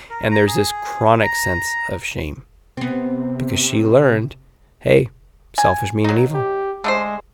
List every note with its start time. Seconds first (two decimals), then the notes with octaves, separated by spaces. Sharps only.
0.10 A#4
0.31 A#5
0.47 G#4
1.23 A#5
2.77 C3 B3 C4
5.58 G#5
6.04 F#3 D#4
6.34 G4
6.84 D3 G#3 A3 C5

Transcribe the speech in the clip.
And there's this chronic sense of shame because she learned hey, selfish, mean, and evil.